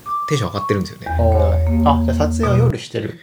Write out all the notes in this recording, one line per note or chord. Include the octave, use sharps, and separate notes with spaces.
D6
C#6
E2
C#5
A#3
B2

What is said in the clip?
テンション上がってるんですよね、あー。はい。あじゃあ撮影は夜してる？